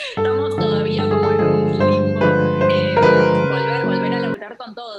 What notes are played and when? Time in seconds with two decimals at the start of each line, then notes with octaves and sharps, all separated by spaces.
0.17 G2 A4
0.58 D3 F3 G#3 A4
0.98 G2 A4
1.11 G#4
1.23 A4
1.39 D3 F3 G#3 G#4
1.80 G2 C5
2.21 D3 F3 G#3 B4
2.61 G2 C5
2.97 A#4
3.03 D3 F3 G#3 B4
3.43 C#3
3.84 F#3 A#3 C#4